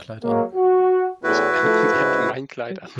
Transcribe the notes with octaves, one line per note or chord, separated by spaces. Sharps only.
F#3 G#3 A#3
F#4
E2 A2 E4 F#4 B4
F3 A3
C2 G#2 C#3